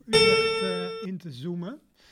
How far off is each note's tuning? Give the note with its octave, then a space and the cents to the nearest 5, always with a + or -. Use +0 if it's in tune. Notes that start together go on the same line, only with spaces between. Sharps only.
A4 +30